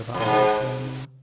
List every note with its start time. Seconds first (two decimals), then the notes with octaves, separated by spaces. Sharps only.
0.14 F2
0.20 A2
0.25 G#2